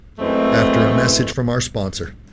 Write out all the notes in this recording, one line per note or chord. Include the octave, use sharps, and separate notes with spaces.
F#2 E3 G#3 A3 C4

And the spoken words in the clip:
after a message from our sponsor.